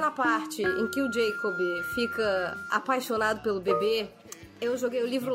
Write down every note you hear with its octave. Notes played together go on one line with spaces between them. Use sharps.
D#4
F#4 F6 G#6
A#4 D5 D#6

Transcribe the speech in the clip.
na parte em que o Jacob fica apaixonado pelo bebê, eu joguei o livro